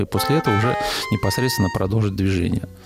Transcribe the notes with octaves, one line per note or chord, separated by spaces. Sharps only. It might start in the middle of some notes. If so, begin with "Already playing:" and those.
C4 A4
A4 G5
G#4 D#5
C6
A#5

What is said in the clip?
И после этого уже непосредственно продолжить движение.